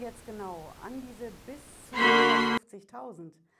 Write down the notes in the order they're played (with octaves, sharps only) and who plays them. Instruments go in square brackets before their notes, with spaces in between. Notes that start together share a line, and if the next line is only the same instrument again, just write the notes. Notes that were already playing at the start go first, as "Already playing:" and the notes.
[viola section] D3 A#3 F#4 B5 C6